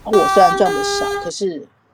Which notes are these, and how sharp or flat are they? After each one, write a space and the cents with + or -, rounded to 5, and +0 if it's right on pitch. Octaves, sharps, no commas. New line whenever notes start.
G4 -20
G4 +45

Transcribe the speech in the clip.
我虽然赚的少，可是。